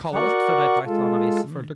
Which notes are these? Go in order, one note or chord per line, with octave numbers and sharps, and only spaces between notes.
F#4 A#4 D5 F#5 C#6
G#3 F4 A4